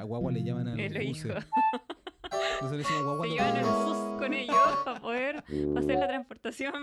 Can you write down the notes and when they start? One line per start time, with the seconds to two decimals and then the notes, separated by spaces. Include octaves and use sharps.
0.21 C3 F3
0.73 D#3
1.53 A5
2.31 G4 D5 E5 G5
2.84 C#4
3.38 F3 G#3 C4 F4 G4
3.62 G#3 B3 C#4 E4 G#4 A#4
4.51 D#4 C#5 E5 C6 C#6
4.64 D3 C#4
5.50 D2
5.89 C#5 F#5